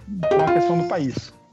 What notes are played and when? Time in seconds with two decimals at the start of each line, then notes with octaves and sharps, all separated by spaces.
0.23 D#5
0.31 G4
0.39 G5
0.47 F4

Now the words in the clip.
por uma questão do país,